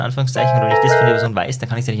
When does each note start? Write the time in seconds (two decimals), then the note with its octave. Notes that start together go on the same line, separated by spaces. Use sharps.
0.35 C5 E5 G#5
0.71 A4 B4 G#5 A#5 A#6
0.89 A#4 D#5 E5 F#6 G6 C7